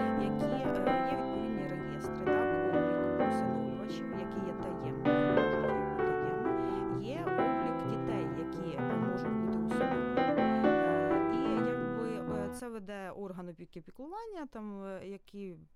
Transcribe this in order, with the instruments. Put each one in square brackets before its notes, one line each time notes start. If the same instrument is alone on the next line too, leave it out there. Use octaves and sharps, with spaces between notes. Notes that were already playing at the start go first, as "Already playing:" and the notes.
Already playing: [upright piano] G2 A3 C4
D3
C2 D4
C4
C2 B3 D4
E3 C4 E4
C2
D2
D3
D2
D2
F#2 D4 F#4
E3
E3 B3 D4
F#2
E3 A3 C4
C3
D2
E3
C2
C2
C2
C3
D3 B3 D4
D2
A4 C5
D2
C5
G4 B4
D3
B2 F#4 A4
C2
B2 E4 G4
C2
C3
E3
F#4
D2 C4 E4
E3
C3
C2
C2
E3
C3 B3
A3
C3 B3
D2 A3
D2
E3 B3
C4
D2 B3
E3 C4
D4
D2 A3 C4
E3 D4 F#4
F#2
E3 E4 G4
E3
A3
C3 B3
E3
E3
E2